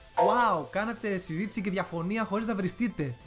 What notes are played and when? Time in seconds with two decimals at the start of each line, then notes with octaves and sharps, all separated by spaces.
0.17 B4 C5 E5 F5 A5 A#5